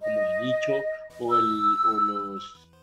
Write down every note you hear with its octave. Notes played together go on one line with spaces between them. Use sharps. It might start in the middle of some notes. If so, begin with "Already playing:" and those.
D#5
E6